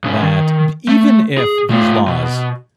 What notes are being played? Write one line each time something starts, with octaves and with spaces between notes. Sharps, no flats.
B1 C#4
D#3
A3
G#4
A3 F4
B2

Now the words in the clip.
that even if these laws